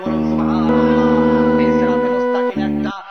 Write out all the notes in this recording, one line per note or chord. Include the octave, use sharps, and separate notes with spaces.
D#2
B3 B4
D2